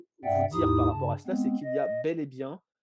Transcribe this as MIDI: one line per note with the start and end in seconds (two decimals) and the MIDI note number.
0.24 0.45 43
0.24 0.45 74
0.24 0.45 76
0.24 0.45 78
0.24 0.45 79
0.53 0.89 39
0.53 0.89 44
0.53 0.89 63
0.53 0.89 64
0.53 0.89 67
0.53 0.89 87
0.90 1.13 43
0.90 1.13 49
0.90 1.13 81
1.27 1.57 56
1.27 1.57 59
1.27 1.57 60
1.64 2.01 75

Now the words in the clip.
vous dire par rapport à cela, c'est qu'il y a bel et bien